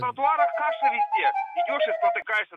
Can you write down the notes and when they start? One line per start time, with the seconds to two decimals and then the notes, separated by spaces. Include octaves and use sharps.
0.22 G#5
0.38 F5
0.53 E5
0.67 E5
0.82 G#5
0.97 G#5
1.12 A5
1.23 G#5
1.34 G5
1.57 F5
1.68 E5
1.79 D#5
1.90 E5
2.01 F5